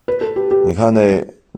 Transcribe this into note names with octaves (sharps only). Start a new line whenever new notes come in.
B4
A4
G4
G4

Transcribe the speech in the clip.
你看那